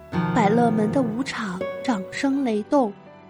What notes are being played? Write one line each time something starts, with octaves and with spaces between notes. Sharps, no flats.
B2 D#3 F3
C#5